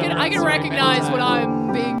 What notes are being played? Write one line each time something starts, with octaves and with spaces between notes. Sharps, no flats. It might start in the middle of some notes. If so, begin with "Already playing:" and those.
Already playing: E2 D3 G3 D4 C5
E2 D3 G3 D4 C5
E2 D3 G3 D4 C5
E2 D3 G3 D4 C5
C3 G3 D4 G4